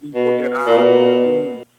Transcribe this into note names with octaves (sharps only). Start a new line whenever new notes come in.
B2
A#2
B2